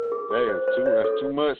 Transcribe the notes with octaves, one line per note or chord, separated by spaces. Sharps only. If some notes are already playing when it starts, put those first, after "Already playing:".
Already playing: A#4
G#4
G#4
C5
C5
C#5
A4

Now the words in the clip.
That is too. That's too much.